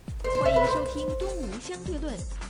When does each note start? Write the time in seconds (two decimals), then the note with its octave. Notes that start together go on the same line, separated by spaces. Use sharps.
0.24 C5
0.35 C5
0.45 E5
0.56 B4
0.67 C5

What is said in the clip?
欢迎收听《东吴相对论》，